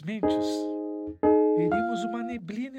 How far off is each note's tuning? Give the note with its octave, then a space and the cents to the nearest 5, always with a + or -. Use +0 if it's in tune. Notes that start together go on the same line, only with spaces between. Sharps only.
D#4 +0 G#4 +0 C5 +0
D#4 -15 G#4 +40
F4 -30 F5 +0